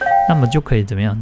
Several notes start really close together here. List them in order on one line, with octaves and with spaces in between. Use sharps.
C#5 F5 G5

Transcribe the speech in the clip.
那么就可以怎么样？